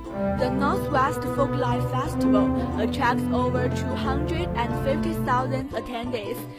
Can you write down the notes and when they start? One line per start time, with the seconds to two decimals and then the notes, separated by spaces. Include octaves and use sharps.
0.11 D2 C3 G3
0.60 B3
1.09 C2 B2
2.07 E2 C3 C4
2.56 B3
3.05 F2 C3 B3
3.54 A3
4.03 D2 C3 F3
4.52 A3
5.01 C2 B2 A3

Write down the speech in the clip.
The Northwest Folklife Festival attracts over 250,000 attendees